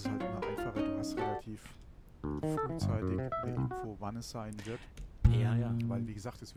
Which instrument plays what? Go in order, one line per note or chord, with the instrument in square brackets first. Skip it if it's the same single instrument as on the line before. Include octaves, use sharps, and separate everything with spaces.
[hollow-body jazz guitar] C4
F#3 F4 C#5
G4 G#4 A#4 B4
G2 F4
B1 C#4 D#4 D#5
F#4 G4 A4 B4 D5 F#5
[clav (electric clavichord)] D2
D#3
A4
E3
G1
F#2
C3
E5
B2
C2
F#4
[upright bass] A#2